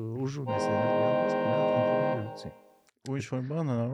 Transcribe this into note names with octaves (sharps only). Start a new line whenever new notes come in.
E2 D#3 G#3 C5 G5 A#5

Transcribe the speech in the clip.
ուժ ունես, էներգիա ունես, գնա այդ խնդիրները լուծի։ ու ինչ որ բան է